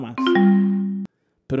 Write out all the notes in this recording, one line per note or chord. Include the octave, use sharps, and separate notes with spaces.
C4
F4
G3